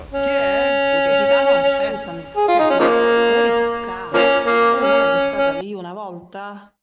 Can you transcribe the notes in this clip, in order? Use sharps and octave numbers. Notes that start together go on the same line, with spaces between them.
C#4
G#4
F4
D#4
C#4
C#3 F3 A#3
F3 A#3 C#4
A#3
C#4
C#4